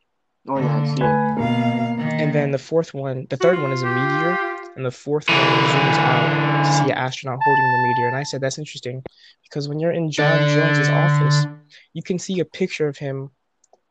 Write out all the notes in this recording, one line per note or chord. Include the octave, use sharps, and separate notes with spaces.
D3 A#3
A3 B4 G#5
B2 A#3 F5
D#3
F#4
F4
G4
D3 E3
A5
D3 D4